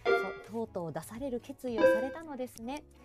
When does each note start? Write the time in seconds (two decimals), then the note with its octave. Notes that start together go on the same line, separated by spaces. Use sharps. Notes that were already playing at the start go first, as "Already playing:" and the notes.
0.06 G4 A#4 F5
1.78 E4 C5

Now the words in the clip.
そ、とうとう出される決意をされたのですね。